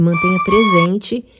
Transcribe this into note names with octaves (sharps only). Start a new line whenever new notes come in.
D6
C#6